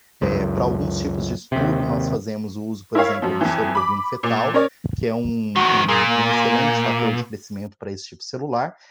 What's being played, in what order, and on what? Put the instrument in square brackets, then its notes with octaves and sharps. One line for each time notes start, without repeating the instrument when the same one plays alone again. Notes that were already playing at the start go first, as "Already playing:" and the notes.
[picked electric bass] C#2 F#2
D#2 C3
[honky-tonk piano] E4 A#4 C#5 F5
F#2 F3
F2 E3
B5 D6
A#2
C#4 A#4 C#5 D5
[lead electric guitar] F2 D#3 [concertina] F#4
[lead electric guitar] A#2 [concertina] G#4 A#4
[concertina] A#3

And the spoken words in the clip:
é, Para alguns tipos de estudo, nós fazemos o uso, por exemplo, do soro bovino fetal, que é um, um, um excelente fator de crescimento para esse tipo celular,